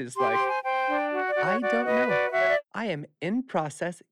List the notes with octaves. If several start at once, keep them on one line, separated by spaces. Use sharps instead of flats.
G4 C6
C6
C5
G#5
C5 G5
D4
F#4
D5
F#4
C#5
F#4 D5
B4 D#5
F#4 D5
D#5
F#4 E5
C#5
D5